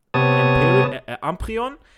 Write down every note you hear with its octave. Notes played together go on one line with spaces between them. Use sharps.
C3 B3 C#5 A5 D#6